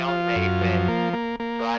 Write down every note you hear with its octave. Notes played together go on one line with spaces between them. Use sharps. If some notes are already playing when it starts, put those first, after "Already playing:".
Already playing: F3
F4
F#2
F3
A#3
A#3
A#3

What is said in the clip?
only made sense. So I